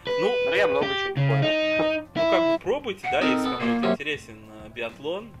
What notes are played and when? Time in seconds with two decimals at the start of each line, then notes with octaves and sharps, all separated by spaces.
0.07 B4
0.82 G4
1.17 C#3
1.42 D#4
2.17 E4
3.04 F#5
3.21 C4 D#4 A4 A#4
3.44 B3 A4
3.61 A#2 A#3
3.83 F#2 C3 C#4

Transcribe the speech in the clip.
Ну, Но я много чего не понял. Ну, как бы пробуйте, да, если кому-то интересен э, биатлон.